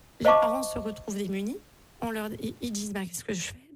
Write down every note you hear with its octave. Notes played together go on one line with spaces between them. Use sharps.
C5 D#5 F5 A5 C#6 D6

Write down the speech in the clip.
Les parents se retrouvent démunis. On leur, ils disent, bah, qu'est-ce que je fais?